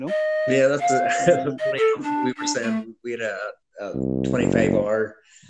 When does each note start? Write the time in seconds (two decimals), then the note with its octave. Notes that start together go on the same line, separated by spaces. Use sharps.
0.08 D#5
0.80 F5
1.59 D#5
1.77 A4
2.02 D4
2.37 D4
2.62 A3
3.94 C2
4.38 F#1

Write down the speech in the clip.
know. Yeah, that's a, uh, we were saying we had a, a twenty five hour